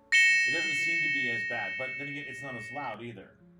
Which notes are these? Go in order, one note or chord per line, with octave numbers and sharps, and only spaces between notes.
A#6 C#7 E7 G7